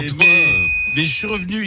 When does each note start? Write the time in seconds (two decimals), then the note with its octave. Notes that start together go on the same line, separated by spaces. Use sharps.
0.21 D#7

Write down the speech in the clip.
Et- toi. mais, euh, mais je suis revenu,